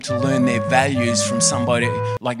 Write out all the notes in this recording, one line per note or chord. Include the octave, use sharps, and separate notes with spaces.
G#2 D5
C#5
E3
D5
G#3 C#5
G#2
E3
G#2
G#2 D5
D5
G#3
D5
G#3 C#5
E3
G#2
E3
A2 B4
A2